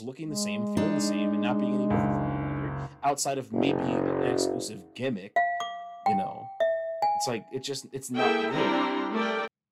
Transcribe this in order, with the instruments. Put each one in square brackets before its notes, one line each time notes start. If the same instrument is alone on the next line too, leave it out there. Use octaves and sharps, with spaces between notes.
[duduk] G#3
[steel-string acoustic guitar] D4 D#4
[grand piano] F#1 C#2
[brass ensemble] F#1
[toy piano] F5
D6
G5
E5
G#5
[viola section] A#3 E4 G#4 A4 E5 G5
G3 C4 D4 E4 A#5 C6
A3 A4 A#4 D5 G5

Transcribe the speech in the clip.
looking the same, feeling the same, and not being any different from one another, outside of maybe an exclusive gimmick, you know. It's like it's just it's not good.